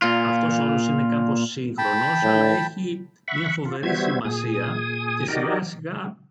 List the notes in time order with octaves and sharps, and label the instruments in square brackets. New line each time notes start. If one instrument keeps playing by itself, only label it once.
[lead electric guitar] A#2 F4
[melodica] G5 A5 B5
[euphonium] A2
[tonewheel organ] E5 F#5 B5 C#6
F4
G3 B3 F#4 C5 E5 G#6
A#2 G#4 G#5 D#6
D#4 F#4 G4 A#4 D5 D#5